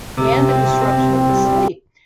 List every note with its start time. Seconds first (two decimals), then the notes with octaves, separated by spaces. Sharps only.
0.17 C3
0.33 C3
0.48 C4
0.65 C3
0.81 C4
0.98 C3
1.13 C4
1.29 G3
1.45 G3